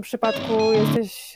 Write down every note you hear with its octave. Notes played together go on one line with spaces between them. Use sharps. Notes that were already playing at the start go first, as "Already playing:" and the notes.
C#5
C2 G2
G#5
A2 D3